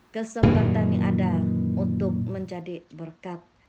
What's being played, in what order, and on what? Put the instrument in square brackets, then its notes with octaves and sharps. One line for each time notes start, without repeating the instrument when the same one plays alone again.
[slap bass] F#2 A#2 D#3 E3